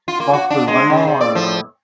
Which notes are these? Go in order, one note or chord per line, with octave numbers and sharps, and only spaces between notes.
F4
A#3
F#4
D4
G#3
C#3
C3
D5
F3